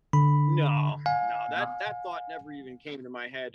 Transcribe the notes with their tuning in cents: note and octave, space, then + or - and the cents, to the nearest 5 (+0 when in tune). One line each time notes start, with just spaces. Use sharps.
D3 +0 B5 +0
F5 +40 G#5 +0